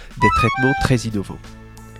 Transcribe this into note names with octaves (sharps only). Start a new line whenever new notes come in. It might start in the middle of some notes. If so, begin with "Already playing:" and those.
B5
E6
D#6
C#6
G5